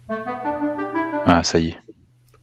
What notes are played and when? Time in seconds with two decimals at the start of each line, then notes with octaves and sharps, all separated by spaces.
0.09 A3
0.27 B3
0.44 D4
0.61 D4
0.78 G4
0.95 E4
1.12 D4